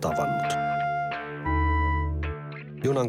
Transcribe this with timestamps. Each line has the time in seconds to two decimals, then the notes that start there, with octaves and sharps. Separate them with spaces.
0.11 F5
1.46 D#2 B5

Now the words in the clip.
tavannut. Junan